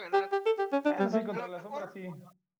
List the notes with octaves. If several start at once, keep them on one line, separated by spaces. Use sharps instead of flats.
G4
G4
A4
G4
C#4
D4
G3
A3